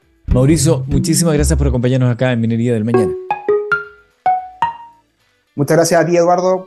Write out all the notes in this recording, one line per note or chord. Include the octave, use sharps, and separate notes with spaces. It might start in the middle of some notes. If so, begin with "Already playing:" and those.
D#3 G3
F#2 C3
F#3 E4
C#2
F#4
G#5
G#4
F6
F#5
A#5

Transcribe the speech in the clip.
Mauricio, muchísimas gracias por acompañarnos acá en Minería del Mañana. Muchas gracias a ti, Eduardo.